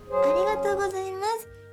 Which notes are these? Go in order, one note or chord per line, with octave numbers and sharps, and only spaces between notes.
F#3 G#4 C5
C#4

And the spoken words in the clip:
ありがとうございます。